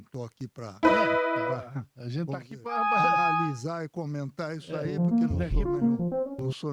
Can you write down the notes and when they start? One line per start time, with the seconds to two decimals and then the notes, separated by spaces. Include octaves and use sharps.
0.83 E4 B4 D#5
2.70 G#5 D#6
4.85 D3
4.98 F3
5.11 A#3
5.30 F2
5.51 E1
5.65 F4
5.82 A#3
5.99 F3
6.12 C4
6.26 C#4
6.38 C3